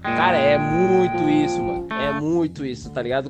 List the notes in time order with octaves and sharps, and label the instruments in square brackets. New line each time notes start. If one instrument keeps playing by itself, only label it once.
[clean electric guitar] A#2 G#3 [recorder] G5
[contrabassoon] F3
[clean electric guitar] A3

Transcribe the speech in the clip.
Cara, é muito isso, mano. É muito isso, tá ligado?